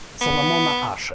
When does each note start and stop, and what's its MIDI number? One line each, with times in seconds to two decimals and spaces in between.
0.21 0.87 59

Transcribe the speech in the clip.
Соломона Аша.